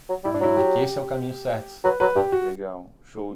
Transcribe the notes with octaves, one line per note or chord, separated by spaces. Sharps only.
F#3
G3 E4
D4
F#3 E4
G4
F#3 B4
F#3 B4
G2 G4
F#4